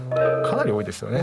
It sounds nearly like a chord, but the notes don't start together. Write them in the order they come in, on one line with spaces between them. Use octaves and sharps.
D#5 A#4 C#5 A4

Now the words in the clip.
かなり多いですよね。